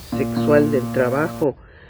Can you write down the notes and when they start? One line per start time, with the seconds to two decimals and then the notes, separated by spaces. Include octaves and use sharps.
0.12 A#2
0.36 A#2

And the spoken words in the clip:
sexual del trabajo